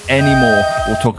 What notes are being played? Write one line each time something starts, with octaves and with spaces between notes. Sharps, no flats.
D#5 E5 G5 G6